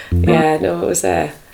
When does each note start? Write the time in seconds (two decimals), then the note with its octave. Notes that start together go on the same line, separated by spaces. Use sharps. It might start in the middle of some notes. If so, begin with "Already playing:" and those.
0.12 F2
0.27 E3 A#3 F4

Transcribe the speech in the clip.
yeah, no, it was uh,